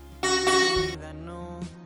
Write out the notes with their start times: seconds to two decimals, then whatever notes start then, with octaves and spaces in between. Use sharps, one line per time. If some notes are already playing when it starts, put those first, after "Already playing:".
0.23 F#4
0.47 F#4